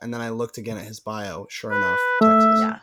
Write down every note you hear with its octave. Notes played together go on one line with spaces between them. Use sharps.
B4
A3 E5